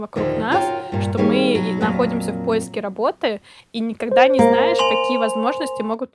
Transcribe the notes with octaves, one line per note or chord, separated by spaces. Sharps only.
D#2 A#2 D3 F3
F4 F#4 A#4 C#5 F#5 G5
G2 A#2
D#3 G3 A#3 G#4 B4 C#5
B2 F#3
F2 A#2 F#3 A#3 B3
C5
A#3
G#5 C6 F7